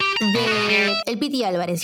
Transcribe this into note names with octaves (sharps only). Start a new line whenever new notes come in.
G4
A#5
B2 B4
F#4 D#5
G3
E5